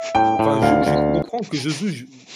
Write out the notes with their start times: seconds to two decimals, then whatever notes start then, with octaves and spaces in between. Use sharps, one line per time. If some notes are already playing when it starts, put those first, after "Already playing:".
Already playing: E5
0.15 A2 G5
0.39 A2
0.62 D2 F5
0.86 D2